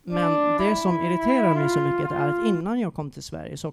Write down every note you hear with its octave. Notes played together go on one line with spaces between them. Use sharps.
D4
E4
F4
F4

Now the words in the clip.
Men det som irriterar mig så mycket är att innan jag kom till Sverige så